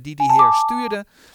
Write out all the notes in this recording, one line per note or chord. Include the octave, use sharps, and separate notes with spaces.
G#5
A5
D6